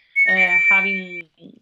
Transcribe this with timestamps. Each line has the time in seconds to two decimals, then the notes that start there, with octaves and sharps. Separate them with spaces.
0.16 C#7
0.27 A#6
0.37 D7
0.48 D7